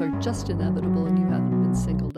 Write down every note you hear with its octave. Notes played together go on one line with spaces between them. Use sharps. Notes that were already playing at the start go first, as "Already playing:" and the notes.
Already playing: C#4
G2
G1
F#3
F#3
F#3
B2
F#3
B1